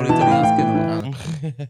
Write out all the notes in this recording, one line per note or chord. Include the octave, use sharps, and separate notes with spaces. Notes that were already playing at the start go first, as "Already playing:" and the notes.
Already playing: B2
E3 A5
A2 G5
F5
A2 G5
E3
E3